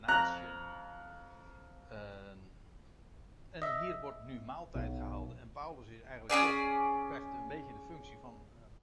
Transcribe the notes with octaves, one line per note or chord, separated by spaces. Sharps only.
F2 A#5 F#6
D#5 E5
B1
C#4 E4 G#4 D5